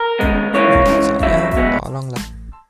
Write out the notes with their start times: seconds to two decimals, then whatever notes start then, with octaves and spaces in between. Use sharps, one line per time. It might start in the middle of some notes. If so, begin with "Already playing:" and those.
Already playing: A#4
0.19 D#2 C#3 G#3 B3
0.54 C#2 C#3 E3 A#3 C#5
0.88 C#2 C#3 E3
1.22 E2 C#3 F#3 E5
1.56 B2 G#3 B3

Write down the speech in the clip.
menurut saya tolonglah.